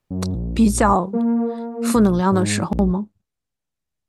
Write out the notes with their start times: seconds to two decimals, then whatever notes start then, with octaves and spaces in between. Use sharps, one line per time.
0.10 F#2
0.35 A#1
1.13 A#3
1.95 A#1
2.32 G#2
2.73 A#1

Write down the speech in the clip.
比较负能量的时候吗？